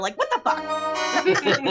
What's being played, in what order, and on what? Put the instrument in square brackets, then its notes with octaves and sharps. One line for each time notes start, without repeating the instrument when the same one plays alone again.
[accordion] D#5
G2 D#4 D#5
[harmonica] D#6
D4 F#4 B4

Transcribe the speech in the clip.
like, what the fuck?